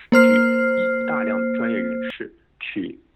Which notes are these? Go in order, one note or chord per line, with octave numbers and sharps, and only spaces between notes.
A#3 C5 F6 C7